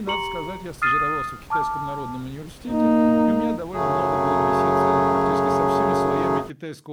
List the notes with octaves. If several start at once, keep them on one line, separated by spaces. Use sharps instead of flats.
G4 A#5 C#6 C#7 F#7
D#6 F6 A6 C7 D#7
A5 D6 F6
A#3 D#4
F#2 C#3 F#3 A3 G#4